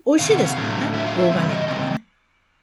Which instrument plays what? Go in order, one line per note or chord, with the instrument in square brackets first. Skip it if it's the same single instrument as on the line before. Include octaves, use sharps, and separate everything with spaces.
[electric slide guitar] C3 D#3 C4 F5
F#5
F5
A2 F#3 A3 D4
A2 F#3 A3 D4 E5
F5
E5
C#3 E3 G3 C4
D#5
C#3 E3 C4 D#5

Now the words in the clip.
美味しいですもんね。オーガニックはね。